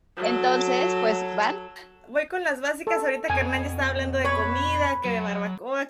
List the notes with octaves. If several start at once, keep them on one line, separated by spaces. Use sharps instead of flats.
F#3 A4
A4
F2 B2 G#5
B4 C#5 B5
F#3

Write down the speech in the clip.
Entonces, pues van. Voy con las básicas ahorita que Hernán ya estaba hablando de comida, que de barbacoa,